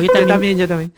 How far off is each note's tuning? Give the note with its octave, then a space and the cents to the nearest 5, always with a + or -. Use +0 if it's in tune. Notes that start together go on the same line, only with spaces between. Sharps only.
C5 -45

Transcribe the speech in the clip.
Yo también, yo también, yo también.